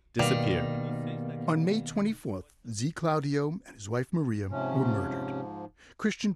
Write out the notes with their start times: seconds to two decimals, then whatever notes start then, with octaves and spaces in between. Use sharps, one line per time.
0.19 B2 D#3 G3 A#3 B3 F5
4.51 G#2 C3 F3 C#4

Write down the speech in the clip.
Disappeared. On May 24th, Zé Claudio and his wife Maria were murdered. Christian